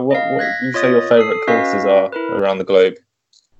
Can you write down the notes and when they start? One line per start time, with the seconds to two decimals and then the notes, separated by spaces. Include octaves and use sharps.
0.11 D#5 F5
0.39 F#6 G#6 A#6 B6
0.74 F4 C#5 D#5 D#6 A6
1.18 A4 D#6 C7
1.47 C#4 F#4 B4 D#5 F5 B6
2.12 E4 A#4 B4